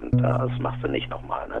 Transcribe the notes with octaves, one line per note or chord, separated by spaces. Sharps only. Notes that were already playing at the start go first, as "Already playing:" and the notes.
B2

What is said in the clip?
das machst du nicht nochmal, ne?